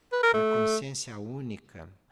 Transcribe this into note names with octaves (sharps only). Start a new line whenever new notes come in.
B4
A#4
A3